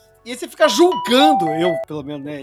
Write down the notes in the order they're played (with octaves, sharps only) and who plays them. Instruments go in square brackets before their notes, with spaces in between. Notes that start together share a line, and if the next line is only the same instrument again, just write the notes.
[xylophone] B5
B5
G5
E5
E5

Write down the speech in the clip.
E aí você fica julgando, eu, pelo menos, né?